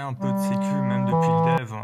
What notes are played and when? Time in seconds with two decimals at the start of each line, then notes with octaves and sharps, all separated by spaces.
0.20 G3
1.12 E3